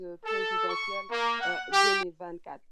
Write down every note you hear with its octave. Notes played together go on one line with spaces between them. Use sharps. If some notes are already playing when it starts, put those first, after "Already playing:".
A4
C#6
A#3
F#5
G4